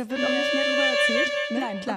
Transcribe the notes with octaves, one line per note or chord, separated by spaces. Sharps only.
C#5 D5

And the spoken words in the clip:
da wird auch ja. nicht mehr drüber erzählt. Ne? Nein, Klar.